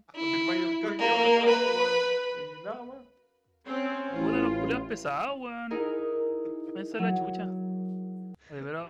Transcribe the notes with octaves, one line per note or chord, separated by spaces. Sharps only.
E4
A#3
B4
C4 C#4 C#5
A1 E4 F4
D#4 E4 G#4 A#4
F#3